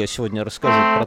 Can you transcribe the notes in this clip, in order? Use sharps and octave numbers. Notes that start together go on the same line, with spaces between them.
A3 C4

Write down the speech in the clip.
я сегодня расскажу, про